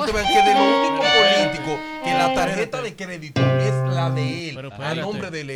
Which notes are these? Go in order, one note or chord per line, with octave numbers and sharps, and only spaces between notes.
G5
C#4 A#4
D5 F#5
D#4
C4
C3